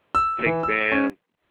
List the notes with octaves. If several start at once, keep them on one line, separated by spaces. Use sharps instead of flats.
E6
E3
E6
C#4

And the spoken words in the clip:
take BAM,